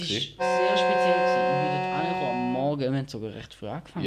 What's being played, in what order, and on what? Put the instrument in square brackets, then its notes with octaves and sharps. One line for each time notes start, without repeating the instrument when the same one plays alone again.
[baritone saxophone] F#3 [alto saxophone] C5